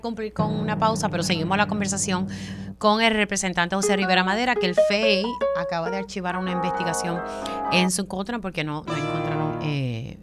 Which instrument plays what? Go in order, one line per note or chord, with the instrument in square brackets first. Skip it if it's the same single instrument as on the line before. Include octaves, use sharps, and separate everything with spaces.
[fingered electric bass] G2 A#2 D#3 F#3
[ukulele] G#4
F#4
G#4
D#5
C#5
B5
C#5
A#4
[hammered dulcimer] F#4 C#5
C4 G#4 A#4 C5
G#2 C4 F#5 C#6
C5 E5
F#2 C#3 G#4
G#2 D#4 B5 D6
[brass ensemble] A#2 D#3 [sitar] E4 D5 [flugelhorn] F4